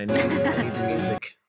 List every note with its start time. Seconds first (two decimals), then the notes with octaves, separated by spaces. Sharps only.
0.08 F#2 C#3 F#3 B3 G#4 C#5
0.31 F#3
0.53 D#3
0.74 F#3
0.90 D#3
0.99 F#3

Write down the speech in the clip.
I need, I need the music.